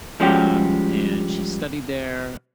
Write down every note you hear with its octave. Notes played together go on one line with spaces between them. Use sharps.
F3 G3 G#3 C#4 F#4 G4